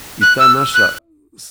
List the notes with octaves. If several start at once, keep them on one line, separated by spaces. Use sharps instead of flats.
F#6
E6
F#6